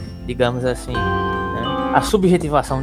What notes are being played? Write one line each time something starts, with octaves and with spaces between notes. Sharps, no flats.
F#2 B3 F4 G4 A4 C6 G6 G7
C4 C#4 D6 D#6 F#7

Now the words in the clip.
Digamos assim. Né? A subjetivação